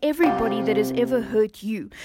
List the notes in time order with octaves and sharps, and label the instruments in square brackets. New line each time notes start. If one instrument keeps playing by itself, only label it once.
[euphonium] C3 [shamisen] F4 G4